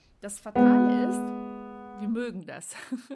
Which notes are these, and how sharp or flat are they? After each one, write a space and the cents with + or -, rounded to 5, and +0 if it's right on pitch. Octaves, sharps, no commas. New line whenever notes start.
G#3 +0 B3 +0